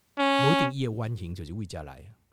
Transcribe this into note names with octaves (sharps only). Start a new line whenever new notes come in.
C#4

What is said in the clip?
某一定夜弯型就是胃加来。